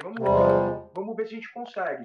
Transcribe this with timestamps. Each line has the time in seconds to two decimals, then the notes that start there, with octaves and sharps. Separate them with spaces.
0.18 C3
0.23 G3
0.27 E2
0.31 G#3
0.35 F3